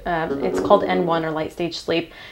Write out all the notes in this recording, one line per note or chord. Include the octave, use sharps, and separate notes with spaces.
C#3
B2
F#2
G2
F#2
G2
F#2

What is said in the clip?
Um, it's called N1 or light stage sleep.